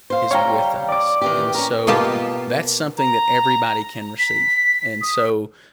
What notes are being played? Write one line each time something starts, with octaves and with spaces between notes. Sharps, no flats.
C5 F5
G3 C#5 F5 G5 A#5
D5 D6
D#3 E3 G4
C#4 A#4
B2 A#3 F4 G4 A5
A#5
B6
D#6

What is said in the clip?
is with us, and so that's something that everybody can receive. And so